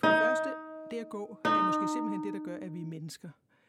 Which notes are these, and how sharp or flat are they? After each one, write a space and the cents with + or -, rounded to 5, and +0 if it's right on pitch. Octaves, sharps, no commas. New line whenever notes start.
D#4 +20
D#4 -25